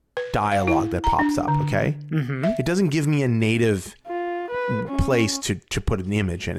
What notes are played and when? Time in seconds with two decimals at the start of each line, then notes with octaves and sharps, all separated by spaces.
0.17 B4
0.52 F5
0.67 E4
1.04 A#5
1.19 D4
1.48 D3
2.44 E5
4.07 F4
4.51 B4
4.88 C#4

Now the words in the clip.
dialogue that pops up. Okay, mm-hmm. it doesn't give me a native place to to put an image in.